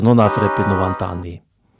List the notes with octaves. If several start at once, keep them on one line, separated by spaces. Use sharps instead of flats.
C#4 D#4 G4 B4 D#5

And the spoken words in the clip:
non avrebbe 90 anni?